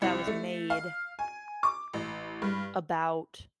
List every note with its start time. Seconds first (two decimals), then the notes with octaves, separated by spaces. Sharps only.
0.02 C2
0.27 A3
0.70 F5
1.19 G#5
1.63 D6
1.93 A1
2.42 G2